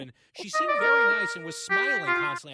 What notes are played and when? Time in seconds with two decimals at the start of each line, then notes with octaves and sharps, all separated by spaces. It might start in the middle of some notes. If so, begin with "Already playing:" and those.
0.55 D#5
0.69 D5
0.81 A#4
1.70 G4
2.08 F4